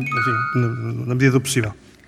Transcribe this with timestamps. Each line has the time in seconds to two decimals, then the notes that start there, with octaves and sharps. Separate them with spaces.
0.01 D#7
0.06 C#7
0.12 D#6
0.17 F#6
0.22 F6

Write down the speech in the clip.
enfim, na medida do possível.